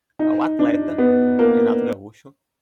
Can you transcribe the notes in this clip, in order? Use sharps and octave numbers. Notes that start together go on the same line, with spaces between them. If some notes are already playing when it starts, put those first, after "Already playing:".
D#4
D4
B3
A#3